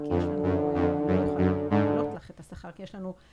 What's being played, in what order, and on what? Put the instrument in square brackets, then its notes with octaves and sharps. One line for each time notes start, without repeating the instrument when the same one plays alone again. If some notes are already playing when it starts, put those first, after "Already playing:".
Already playing: [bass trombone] D3
[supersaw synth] F2
F#2
F2
F#2
F#2
[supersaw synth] G#2 [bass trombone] D3